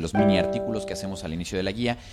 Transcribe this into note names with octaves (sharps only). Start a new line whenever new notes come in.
G3 E4 G5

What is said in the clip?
los mini artículos que hacemos al inicio de la guía.